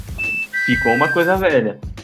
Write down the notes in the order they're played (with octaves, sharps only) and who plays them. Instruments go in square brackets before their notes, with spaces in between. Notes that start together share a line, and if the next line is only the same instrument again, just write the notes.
[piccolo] E7
[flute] G6 [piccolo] B6